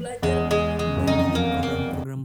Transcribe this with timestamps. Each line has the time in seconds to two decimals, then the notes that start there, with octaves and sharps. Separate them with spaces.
0.22 E2 G#3
0.51 G#3
0.79 G#3
0.96 F#2
1.07 F2 D#4
1.35 A#3
1.63 A#3